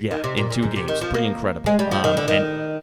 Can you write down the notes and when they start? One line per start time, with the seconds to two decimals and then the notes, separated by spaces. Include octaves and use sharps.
0.11 D#3
0.24 C3
0.37 A#2
0.50 A#2
0.62 G#2
0.76 C3
0.88 D#3
1.01 F3
1.14 A#3
1.66 G#3
1.79 G3
1.91 F3
2.04 D#3
2.17 D3
2.28 D#3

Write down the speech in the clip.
Yeah, in two games, pretty incredible. Um, and